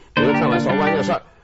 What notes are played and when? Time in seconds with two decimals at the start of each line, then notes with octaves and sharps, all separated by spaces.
0.17 D3 A#3 D4 C5
0.29 A#4
0.34 G4
0.52 F4
0.69 G3 F4
0.72 D4
0.87 G4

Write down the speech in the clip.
比如看完韶关这事儿，